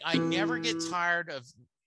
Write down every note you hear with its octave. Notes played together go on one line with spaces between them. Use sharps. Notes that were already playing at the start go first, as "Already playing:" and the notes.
E3